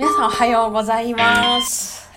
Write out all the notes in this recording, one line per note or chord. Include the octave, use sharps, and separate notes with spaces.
G#4 D6
G#2
C6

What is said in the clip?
皆さんおはようございます。